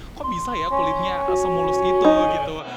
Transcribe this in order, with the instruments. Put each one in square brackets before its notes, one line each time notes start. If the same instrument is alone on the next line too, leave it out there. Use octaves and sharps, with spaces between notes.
[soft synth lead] C6
[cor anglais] C#4
[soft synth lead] F#4
[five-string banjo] D#4 [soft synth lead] G#5